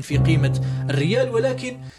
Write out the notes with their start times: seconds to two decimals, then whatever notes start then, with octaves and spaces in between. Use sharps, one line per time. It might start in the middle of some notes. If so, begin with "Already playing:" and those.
0.12 C2 F#2 C3
0.47 C3
1.34 C3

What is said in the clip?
في قيمة الريال ولكن